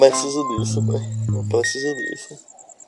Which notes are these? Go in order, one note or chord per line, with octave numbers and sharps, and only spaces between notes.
C6
A2
G#2
A#6